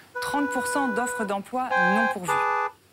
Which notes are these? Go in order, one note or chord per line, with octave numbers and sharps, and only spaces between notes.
B4
C5 G5 G#5
G#4 B4 A5 D6